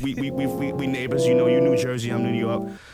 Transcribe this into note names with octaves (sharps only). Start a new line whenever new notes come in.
F2 A#2 C#3 C4
E3 F#3 D4 E4 F4 B4
A2 G3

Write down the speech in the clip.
We we we we, we neighbors. You know, you New Jersey. I'm New York.